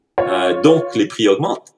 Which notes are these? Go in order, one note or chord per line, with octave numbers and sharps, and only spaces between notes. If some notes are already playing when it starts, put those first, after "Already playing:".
F4 C#5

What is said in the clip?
donc les prix augmentent.